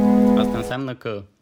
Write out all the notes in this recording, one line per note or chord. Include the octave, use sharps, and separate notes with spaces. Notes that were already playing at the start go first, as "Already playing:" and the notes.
Already playing: G#3 B3